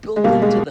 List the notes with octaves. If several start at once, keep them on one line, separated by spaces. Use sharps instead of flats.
G#3
B2 G3 A#3
G#3